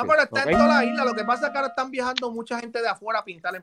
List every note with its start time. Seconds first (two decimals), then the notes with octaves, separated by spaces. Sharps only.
0.52 G#3 A#3 D#5 F5 D#6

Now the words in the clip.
No, pero está en toda la isla. Lo que pasa es que ahora están viajando mucha gente de afuera a pintar en